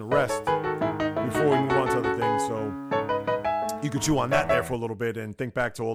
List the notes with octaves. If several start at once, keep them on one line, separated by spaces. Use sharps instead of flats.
G#2 B4 D#5
A4 C#5
D#3 G#4 B4
F#4 A4
G#2 E4 G#4
D#4
A3 E4
D#4 F#4
C#3 E4 G#4
F#4 A4
C#3 F#4 A4
F#4 A4
C#3 G#4 B4
C#3
G#2 A4 C#5
B4 D#5
G#2 B4 D#5
E5 G#5
A3
G#2
E2 C#5 E5
C#5 E5